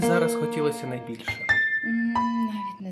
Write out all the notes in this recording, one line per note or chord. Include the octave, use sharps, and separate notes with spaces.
A#3
C7
A6
B5